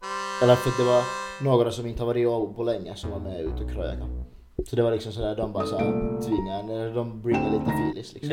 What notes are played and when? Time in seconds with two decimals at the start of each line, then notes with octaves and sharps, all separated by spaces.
0.03 G3 C5
3.03 E2
3.46 B1
5.56 G#1 A4 D#6
5.78 C2 A#2 A3 D7
6.32 A#5
7.31 D2 D3 C4 G4 G5 E7
7.66 D2 D#4 A#5 A#6